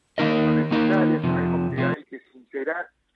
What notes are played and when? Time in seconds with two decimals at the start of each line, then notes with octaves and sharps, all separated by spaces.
0.18 D#3 A#3 D#4 A#4 D#5
0.71 D#3 A#3 D#4 A#4 D#5
1.24 F2 C3 F3
1.78 C3 F3